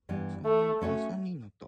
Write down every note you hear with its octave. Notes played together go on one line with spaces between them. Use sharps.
G2 E3 G3 B3
A3
A3 C#4 F#4 A4 C#5